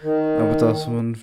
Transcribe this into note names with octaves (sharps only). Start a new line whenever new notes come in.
D#3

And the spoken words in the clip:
aber dass man